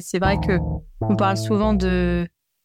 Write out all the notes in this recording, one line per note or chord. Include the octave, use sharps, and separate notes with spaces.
A1 D2 D#3 F3
A2
B1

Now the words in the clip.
c'est vrai que on parle souvent de,